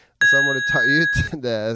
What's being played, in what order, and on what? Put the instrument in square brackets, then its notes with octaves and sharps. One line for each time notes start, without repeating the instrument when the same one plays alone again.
[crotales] G#6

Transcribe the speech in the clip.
Og så må du ta ut det